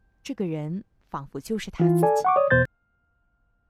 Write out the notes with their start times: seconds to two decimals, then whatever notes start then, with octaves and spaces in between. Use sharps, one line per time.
1.80 E3 F4
2.03 A4 D5 G#5
2.25 F#5 C#6 D6
2.36 C#5 D5 D#6
2.50 E2 B2 C5 G6 A6